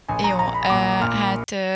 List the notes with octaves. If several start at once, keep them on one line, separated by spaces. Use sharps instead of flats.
A#1 G#5
A#5
A#1 A#5
B5
A#2 D6
A#2 F6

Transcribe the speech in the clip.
Jó, hát